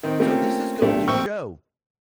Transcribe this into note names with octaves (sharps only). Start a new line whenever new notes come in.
D#3 C4
A3 A#3 C4 C#4 F4 G4
B1 A3 D4 G4
A#1 C4 C5 G5 C#6 E6